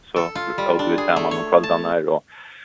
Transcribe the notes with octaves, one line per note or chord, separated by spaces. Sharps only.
A4
F4
G3
D4
G#4
A3
C#5
A5